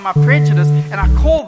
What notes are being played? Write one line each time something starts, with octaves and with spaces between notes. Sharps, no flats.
D3
B1